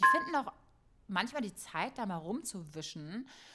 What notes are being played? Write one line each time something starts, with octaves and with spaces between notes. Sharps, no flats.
C6 G#6 A6